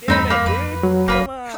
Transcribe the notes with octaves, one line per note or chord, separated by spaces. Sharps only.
E2 G2 A3 C4 D#4 B5
A#3 B5
F2 B4
F#3
F#1 A#3 B4 B5